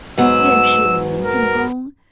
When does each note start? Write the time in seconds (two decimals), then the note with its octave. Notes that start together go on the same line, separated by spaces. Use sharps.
0.18 G#2 F#3 B3 E6
1.25 A#4